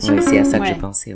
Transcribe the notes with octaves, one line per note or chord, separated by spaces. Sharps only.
D4
F4
C#4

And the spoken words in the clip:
sûr. Ouais, c'est à ça que Ouais. je pensais.